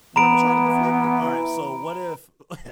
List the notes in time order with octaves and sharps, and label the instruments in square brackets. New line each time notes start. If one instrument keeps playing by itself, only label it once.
[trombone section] E3 [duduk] B3 [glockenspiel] A#5 B5 D7